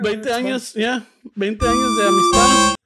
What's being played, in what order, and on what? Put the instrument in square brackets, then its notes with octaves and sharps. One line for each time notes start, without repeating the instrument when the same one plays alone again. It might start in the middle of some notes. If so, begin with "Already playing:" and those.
[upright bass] A3 [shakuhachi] E4 [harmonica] D6
[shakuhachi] F4
[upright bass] D2 G#3 [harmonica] C5 C#5 G5
[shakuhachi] E4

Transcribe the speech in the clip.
20 that's años, yeah. 20 años de amistad. And